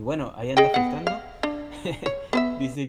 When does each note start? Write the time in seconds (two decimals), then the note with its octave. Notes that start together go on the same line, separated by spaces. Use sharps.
0.57 G#4 D#5 G5
0.74 B3 F#5
1.07 F5
1.43 D4
2.06 C#5
2.33 B3 C5 E5